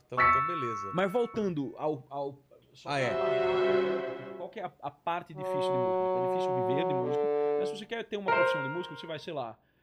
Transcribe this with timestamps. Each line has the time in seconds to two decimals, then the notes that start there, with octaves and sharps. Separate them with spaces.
0.17 C#6 E6 A6 B6 C#7
2.97 G3 C#4 F4 F#4 C5 E5
5.37 F#3
7.02 D3
8.28 A#4 C5